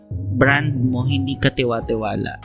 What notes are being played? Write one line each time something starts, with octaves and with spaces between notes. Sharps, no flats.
F2
G2
G#2
A#2
C3
A#2
A#2
G#2
G2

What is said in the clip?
brand mo, hindi ka tiwa-tiwala.